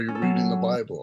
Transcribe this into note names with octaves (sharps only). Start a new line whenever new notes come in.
C#4
A4
F#3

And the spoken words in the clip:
you reading the Bible?